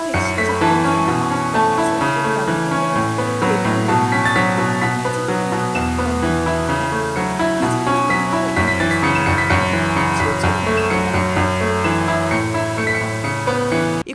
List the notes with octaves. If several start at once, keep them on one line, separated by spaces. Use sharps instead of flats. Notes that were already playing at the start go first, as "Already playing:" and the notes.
Already playing: E4
F#2 C#7
C#7
A3 B6
B5
E3 A5
C#4
B2
C#4
A3 A5
E4
C#3
A3
E3
C#4
A2
B3
F#3 B5
A2
B2 A5
C#4 B6
A6
F#3 B6
B2
B2 B6
B3
F#3
B2
E2 E7
B3
E3
E4
C#3
A3
F#3 C#7
E4
B2
C#4
F#3 B6
E4
F#2 B6
B6
E3 A6
B6
C#3 C#7
E7
F#2 C#7
B6
F#2 C#7
E3
C#3 C#7
F#2 B6
F#2
A3
E7
F#3 C#7
F#2 C#7
F#2
A3
E3 E7
E4
A2 C#7
E4
A3 C#7
B6
C#7
A2
C#3 C#7
B3
E3 C#7